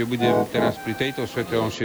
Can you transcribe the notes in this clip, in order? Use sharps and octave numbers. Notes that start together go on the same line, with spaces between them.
B2 D3 E3 G#3 A3 F#5
F#2 B2 D#3 E3 G#3 A3
G5
E2